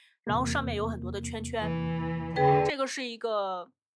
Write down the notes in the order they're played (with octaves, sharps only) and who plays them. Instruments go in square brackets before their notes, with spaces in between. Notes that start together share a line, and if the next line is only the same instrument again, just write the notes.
[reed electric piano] E2 C3 A#3
[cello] E3
[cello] D3 [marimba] G#4 B4 G5